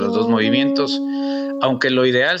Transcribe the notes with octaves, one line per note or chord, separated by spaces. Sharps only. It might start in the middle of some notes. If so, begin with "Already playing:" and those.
Already playing: A#3
C#4
C#4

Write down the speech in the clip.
los dos movimientos aunque lo ideal